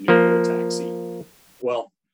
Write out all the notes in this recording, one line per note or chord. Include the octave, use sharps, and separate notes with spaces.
F3 A#3